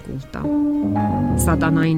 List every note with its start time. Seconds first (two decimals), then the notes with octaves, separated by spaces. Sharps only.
0.44 D4
0.82 G#2
0.96 G#5
1.09 G1
1.29 D#1
1.54 C#4